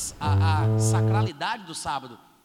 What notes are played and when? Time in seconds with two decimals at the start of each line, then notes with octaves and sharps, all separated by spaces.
0.22 G2
0.57 A2